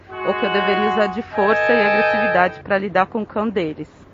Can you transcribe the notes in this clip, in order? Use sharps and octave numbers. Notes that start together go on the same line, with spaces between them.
G#3 F#4
A4 B4 D#5 G5 G#5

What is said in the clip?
ou que eu deveria usar de força e agressividade para lidar com o cão deles.